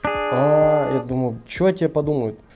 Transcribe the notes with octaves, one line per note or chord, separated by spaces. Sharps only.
D4 G#4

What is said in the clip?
А, я думаю, что тебе подумают?